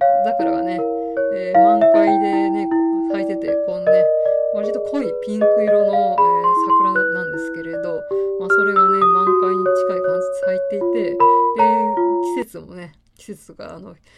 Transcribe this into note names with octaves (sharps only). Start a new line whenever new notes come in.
C#5 F5
E4
A#4
C#5
E4 F5
E5
E4
G5
E4
E4
D5
D5
A#4 D#5
D5
G#4
B4
G#4 D#5
D#5
D5
F5
G#4 B5
C6
E4
C6
B4 F#6
E4
D5
G4
G4 F6
E6
G4
D#6
F#4
C#5
C#5
C#5
F4
A#4 B5
C#5 A#5
F4